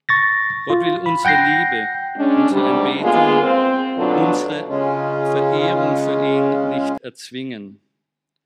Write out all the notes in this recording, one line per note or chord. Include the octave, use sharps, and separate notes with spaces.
C#6 A6 A#6
F4
B5
F#5 G5 G6 A#6 C7
G#3 C#4 D4
D2 G#2 D3 G3
G#3 A#3 B3 F4 G#4
C4 C5
D2 B2 F#3 D4 F4 A4
C#3 G#3 C#4 F4